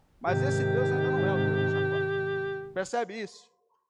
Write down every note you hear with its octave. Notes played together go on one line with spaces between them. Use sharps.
G#2 C3 D#3 G4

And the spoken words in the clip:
Mas esse Deus ainda não é o Deus de Jacó. Percebe isso?